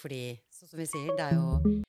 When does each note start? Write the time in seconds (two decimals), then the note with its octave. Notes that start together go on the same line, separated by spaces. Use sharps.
0.93 C#6
1.09 C#5
1.31 E3
1.53 D2
1.65 G#3